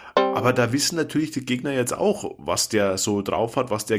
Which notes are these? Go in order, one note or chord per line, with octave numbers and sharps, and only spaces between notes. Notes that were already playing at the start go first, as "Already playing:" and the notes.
G3 C4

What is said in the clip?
Aber da wissen natürlich die Gegner jetzt auch, was der so drauf hat, was der